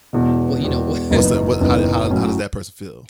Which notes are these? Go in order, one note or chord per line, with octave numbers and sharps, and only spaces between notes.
E1 E2 B2
E1 E2 B2
F#1 F#2 E3 B3 D#4
F#1 F#2 E3 B3 D#4
A2 F#3 C#4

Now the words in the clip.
what you know what What's the what? How how, how does that person feel?